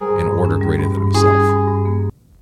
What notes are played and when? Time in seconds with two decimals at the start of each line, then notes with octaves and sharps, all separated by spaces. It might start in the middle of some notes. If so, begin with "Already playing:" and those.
Already playing: G3 G#4 A#4 C5
0.09 G2
0.27 G2
0.45 C#4
0.61 G3
0.80 G2
0.97 G2
1.14 C#4 G#4
1.32 G3
1.49 G2
1.68 G2
1.85 A#3